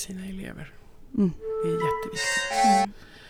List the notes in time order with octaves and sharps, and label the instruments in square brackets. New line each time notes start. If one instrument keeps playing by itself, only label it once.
[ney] A4
[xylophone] B5 B6
[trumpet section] F#4 C5 A#5 [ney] C#5
[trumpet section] A3 [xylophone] F5 G5